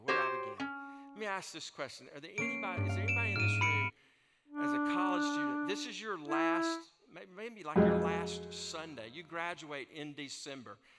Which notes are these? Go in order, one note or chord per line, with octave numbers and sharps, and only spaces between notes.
F#4 G4 C5 C#5
C#4
A#3 C#4 C7 D7
G2
F5
D7 E7
G#2 F6 D#7
B5 C#7 D7
D4
E4
F2 F#3 G#3